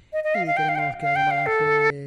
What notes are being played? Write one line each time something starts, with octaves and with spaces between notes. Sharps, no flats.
D#5
D#5
F5
F5
G5
F5
G5
F5
F5
G5
F5
A4